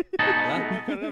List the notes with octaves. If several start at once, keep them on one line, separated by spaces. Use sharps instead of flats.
B2 B3 D#4 G#4 A5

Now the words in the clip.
Me Ojalá. va a cargar